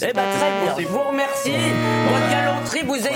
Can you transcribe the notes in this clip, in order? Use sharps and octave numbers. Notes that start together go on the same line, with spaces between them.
G3
C#5
A#2 D#4
A4
F#5